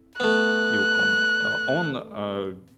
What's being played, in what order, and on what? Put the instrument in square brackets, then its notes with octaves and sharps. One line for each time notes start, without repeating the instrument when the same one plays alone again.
[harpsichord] A3 B3 [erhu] F#6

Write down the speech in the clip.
его помню, он э,